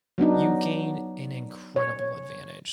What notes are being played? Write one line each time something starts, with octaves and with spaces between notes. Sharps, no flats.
F#3 B3 D4 D#4
C#5